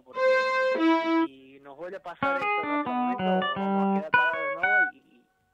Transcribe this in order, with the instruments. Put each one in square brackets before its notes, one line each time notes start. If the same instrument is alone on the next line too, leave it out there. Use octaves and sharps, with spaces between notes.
[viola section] C5
E4
[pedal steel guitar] C#4
G#4
D4
B3
F#3
D5
G3
B4
C#5
F#5